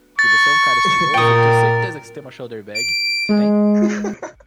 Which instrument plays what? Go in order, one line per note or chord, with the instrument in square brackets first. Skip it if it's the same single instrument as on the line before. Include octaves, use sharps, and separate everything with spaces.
[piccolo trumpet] C#6 [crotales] A6
[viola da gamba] A#2 A#4 [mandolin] G5 D#6
[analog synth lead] D7
G#3